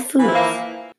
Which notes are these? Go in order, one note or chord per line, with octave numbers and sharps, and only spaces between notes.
E3 F3 A#3 E4